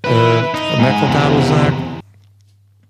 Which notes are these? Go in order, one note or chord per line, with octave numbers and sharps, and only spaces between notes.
E4 B4
D#4
G#2 G#5
E2 C3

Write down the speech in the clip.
meghatározzák.